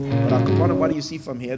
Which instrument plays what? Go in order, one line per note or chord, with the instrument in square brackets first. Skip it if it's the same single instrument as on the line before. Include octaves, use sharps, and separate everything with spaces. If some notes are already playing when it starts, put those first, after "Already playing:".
Already playing: [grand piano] C#3
[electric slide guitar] A#2 [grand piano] C#4
[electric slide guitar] A#2 [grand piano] F#3
[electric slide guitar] G#2 [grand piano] F#3
[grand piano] C#4